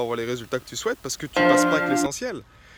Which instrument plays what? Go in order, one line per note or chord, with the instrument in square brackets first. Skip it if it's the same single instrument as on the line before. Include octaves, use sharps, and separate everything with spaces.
[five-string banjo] F3 [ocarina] D4 [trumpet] F5